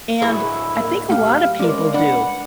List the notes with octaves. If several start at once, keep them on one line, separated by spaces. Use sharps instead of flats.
A2 F#3 E4 G#4 C#6
A#3
A3 G4 F5
G#3 C#4 A#4 D5
D4 B4 F#5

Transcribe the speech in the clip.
And I think a lot of people do.